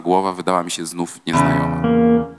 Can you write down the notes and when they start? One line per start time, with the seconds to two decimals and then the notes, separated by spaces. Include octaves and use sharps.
1.33 E2 A#2 C#3
1.84 A#3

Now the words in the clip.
głowa wydała mi się znów nieznajoma.